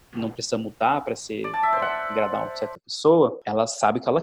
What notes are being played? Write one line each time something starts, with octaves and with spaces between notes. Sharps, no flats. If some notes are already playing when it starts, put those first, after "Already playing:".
D5
A5
E5
C5
F#5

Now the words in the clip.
não precisa mudar para ser para agradar uma certa pessoa, ela sabe o que ela